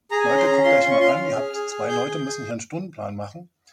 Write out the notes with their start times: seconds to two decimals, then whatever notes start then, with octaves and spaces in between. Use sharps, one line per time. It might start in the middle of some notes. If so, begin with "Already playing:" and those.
0.11 G#4 A#5
0.20 G#5
0.29 C#4 A#5
0.37 C6
0.46 C#4 A#5
0.64 F4 C6
0.82 C#4 C6
0.91 C#6
0.99 F4 C6
1.08 F6
1.17 C#4
1.35 G#4
1.53 G#4
1.71 G#4
1.88 G#4 G6
2.06 G#4
2.24 G#4